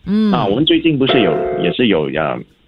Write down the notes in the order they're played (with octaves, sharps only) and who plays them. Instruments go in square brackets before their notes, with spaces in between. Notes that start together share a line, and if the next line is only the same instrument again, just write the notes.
[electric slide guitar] F#4 A4 A#4 C5 E5 F5